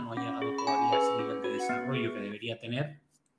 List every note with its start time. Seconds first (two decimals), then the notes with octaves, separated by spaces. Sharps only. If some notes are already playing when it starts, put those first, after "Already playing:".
Already playing: B5
0.17 C#4
0.42 G#4
0.58 B5
0.67 C#4 G#5
0.93 G#4 B4
1.19 C#4
1.44 F#4
1.69 B3
1.94 G#4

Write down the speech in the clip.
No ha llegado todavía a ese nivel de desarrollo que debería tener,